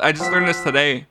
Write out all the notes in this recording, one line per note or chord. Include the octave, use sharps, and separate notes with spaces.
F3 F#5 C6 E6 B6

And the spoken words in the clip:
I just learned this today.